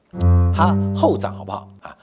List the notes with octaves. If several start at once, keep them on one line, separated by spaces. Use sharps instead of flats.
F2
G2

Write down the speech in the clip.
它后涨好不好啊？